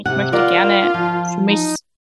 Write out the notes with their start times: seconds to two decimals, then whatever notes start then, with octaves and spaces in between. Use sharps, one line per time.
0.06 C3 F#5
0.32 F4 A#4 D5 F#5
0.94 F3
1.48 D#4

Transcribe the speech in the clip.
Ich möchte gerne für mich